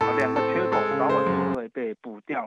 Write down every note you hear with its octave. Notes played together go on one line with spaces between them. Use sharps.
A2 A4
A2
C4 A4
C4
G#3 A4
C#3
G#3 C5
F#2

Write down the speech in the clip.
好，两个缺口早晚都会被补掉。